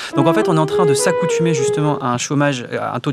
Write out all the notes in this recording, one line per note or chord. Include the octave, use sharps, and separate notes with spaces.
E4
G4
G#4
B4
A#4
G#4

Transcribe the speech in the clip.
Donc en fait, on est en train de s'accoutumer justement à un chômage, un taux